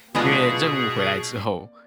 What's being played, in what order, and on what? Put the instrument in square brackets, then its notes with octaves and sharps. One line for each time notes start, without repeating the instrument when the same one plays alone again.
[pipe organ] B2 G#4 [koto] G#3 E4 D#5 [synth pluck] B3 D4 F4